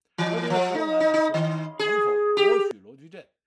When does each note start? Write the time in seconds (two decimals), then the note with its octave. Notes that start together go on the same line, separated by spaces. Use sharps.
0.18 E3
0.50 F3
0.74 D#4
1.00 D#4
1.14 D#4
1.34 D#3
1.79 G#4
2.37 G4